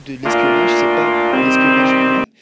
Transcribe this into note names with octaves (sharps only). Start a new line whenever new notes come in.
A#2 A3 D4 F4
C3 D#3 G3 C4